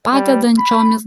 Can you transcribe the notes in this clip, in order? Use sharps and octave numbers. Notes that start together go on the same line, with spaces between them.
G3
B5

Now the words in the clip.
padedančiomis